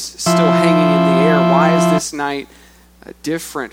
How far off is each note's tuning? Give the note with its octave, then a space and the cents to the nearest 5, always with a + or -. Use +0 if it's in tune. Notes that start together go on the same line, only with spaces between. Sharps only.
F3 +0 E4 +0 E5 +0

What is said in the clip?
still hanging in the air. Why is this night different